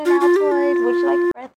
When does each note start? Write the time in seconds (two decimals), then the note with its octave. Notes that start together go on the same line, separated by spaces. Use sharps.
0.05 F4
0.21 F4
0.36 G4
0.52 F4